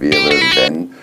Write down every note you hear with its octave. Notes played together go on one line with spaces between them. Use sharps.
G4
F#4
E4
F#4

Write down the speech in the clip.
wäre, wenn?